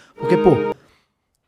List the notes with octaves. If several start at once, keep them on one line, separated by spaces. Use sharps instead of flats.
G#3 D#4 A#4